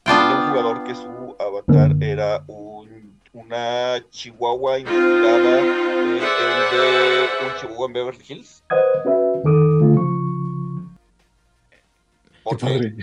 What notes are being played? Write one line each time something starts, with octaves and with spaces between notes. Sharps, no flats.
B3 D4 F4 G5
F#2 D3 A#3
C4 D#4 F4
G#4 B4 C5 D5 E5 F#5
B4 C5 D#5 F#5 D#6 G#6
C#4 F#4 B4 E5
F2 D#3 A4 D6 D#6
D3 A3 F4
C#3 F3 C#6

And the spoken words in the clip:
Tenía un jugador que su avatar era un- una chihuahua inspirada en el de un chihuahua en Beverly Hills. Porque-.